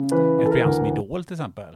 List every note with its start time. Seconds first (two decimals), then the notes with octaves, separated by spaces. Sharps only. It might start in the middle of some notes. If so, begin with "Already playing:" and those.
Already playing: C#3
0.11 E3 B4
0.38 E3
0.45 A4
0.51 A#4
0.64 D2